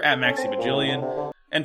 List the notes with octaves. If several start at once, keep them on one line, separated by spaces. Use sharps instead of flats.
A4
C#4
C4
A#2
A2
D3
C3
D3